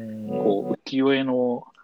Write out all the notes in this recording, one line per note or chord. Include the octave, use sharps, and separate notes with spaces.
D3 F#3 B3
D3 F#3 B3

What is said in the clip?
んこう、浮世絵の